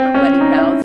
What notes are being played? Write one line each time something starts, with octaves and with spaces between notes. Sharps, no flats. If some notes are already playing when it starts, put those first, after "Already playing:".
Already playing: C4
C#4
D#4
E4